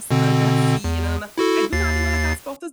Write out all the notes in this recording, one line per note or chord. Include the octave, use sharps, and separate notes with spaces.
B2 D3 C4
E2
E4 F#4 A4
D#2 A6 C7